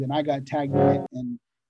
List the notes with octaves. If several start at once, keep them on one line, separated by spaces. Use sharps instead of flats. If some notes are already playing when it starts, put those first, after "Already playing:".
G#2 C#3 F#3